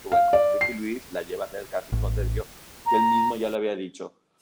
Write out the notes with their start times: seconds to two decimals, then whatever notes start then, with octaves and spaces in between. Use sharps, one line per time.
0.12 F5
0.33 D5
0.61 C7
1.92 A1
2.86 A#5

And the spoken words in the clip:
que, bueno, Ricky Luis la lleva a hacer el casting con Sergio, que él mismo ya lo había dicho.